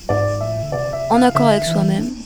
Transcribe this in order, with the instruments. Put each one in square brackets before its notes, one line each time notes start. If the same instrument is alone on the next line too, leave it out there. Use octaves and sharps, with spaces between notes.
[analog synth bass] G#2 [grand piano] D5
[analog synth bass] A2 [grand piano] E5
[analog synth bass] D3
[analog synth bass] C3 [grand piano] D5
[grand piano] E5
F5
[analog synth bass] D3 [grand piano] E5
[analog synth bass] E3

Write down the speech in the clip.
en accord avec soi-même,